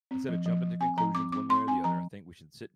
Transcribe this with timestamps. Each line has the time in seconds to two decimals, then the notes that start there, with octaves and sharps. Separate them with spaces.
0.11 C4
0.29 F3
0.46 F3
0.63 F3
0.80 C4 G#5
0.97 F3 A#5
1.15 C4 D6
1.32 C4 D6
1.49 C4 C6
1.67 C4 G#5
1.84 F3 A#5